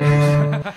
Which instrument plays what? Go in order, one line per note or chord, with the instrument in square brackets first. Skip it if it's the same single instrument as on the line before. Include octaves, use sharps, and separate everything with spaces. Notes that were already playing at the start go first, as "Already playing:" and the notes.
Already playing: [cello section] D3